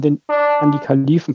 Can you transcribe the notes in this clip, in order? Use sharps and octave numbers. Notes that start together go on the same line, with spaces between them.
D4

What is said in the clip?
den, an die Kalifen